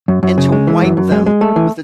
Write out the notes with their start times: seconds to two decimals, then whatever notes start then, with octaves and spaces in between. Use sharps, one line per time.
0.08 F#2
0.23 F#2
0.38 C#3
0.52 G#3
0.67 E3
0.82 F#2
0.97 F#2
1.12 G#3
1.26 G#3
1.41 A3
1.56 E3